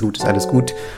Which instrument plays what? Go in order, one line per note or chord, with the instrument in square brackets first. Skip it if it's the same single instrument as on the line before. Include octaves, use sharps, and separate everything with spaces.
[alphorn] F#3 [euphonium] A4 [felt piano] C5 F#5 A5